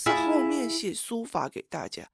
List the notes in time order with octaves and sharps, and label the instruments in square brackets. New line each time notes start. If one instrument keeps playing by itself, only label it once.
[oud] E4 F4 G#4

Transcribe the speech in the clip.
后面写书法给大家。